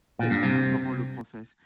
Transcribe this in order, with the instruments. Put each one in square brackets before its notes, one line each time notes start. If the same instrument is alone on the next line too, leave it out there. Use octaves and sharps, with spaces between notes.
[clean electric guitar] A#2
G2
C3